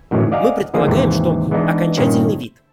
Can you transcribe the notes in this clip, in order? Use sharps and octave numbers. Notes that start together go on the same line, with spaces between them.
F#2 A2 D#3 E3 F#3
D5 D#5 F5 F#5 G#5 A#5
D#3 F3 A#3 G#4
D#2 G#2 C3 E3
E3 G#3 B3 D4 D#4
G2 A#2 D#3 C#4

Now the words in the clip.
Мы предполагаем, что окончательный вид,